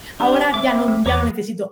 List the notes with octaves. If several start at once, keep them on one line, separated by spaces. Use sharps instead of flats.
D4 G4
C4 E5 D6
A3
E2 C#5 A#5 D6